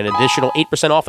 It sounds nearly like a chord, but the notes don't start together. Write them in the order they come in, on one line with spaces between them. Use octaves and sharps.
D#6 B5 G#5 A5